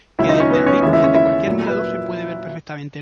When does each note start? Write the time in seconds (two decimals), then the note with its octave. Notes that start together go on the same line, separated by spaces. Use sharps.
0.19 C#2 C#3 F#3 E4 E5
0.29 D#4 D#5
0.40 C#4 C#5
0.50 B3 B4
0.66 C#4 C#5
0.82 D#2 C#3 E3 G#3 E4 E5
0.93 E4 E5
1.04 C#4 C#5
1.14 E4 E5
1.47 A#2 F#3
1.67 B4